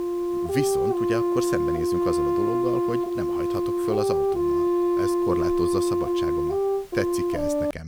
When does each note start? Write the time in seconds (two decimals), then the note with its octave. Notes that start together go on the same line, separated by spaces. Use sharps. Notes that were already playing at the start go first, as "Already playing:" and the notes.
Already playing: F4
0.49 G4
0.93 F4
1.78 F4
3.06 F4
3.93 G4
4.35 F4
6.07 F4
6.51 G4
6.93 F4
7.36 D4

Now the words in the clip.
Viszont ugye akkor szembenézünk azzal a dologgal, hogy nem hajthatok föl az autómmal. Ez korlátozza a szabadságomat. Tetszik-e ez nekem?